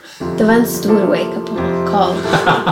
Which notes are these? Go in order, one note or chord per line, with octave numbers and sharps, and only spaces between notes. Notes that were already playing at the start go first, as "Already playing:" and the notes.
G1 F2 C3 F3
C3 F3 A#3 E4 A4
F2 C3 F3
A#2 G3 A#3 E4 A4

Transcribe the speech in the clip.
Det var en stor wake-up call.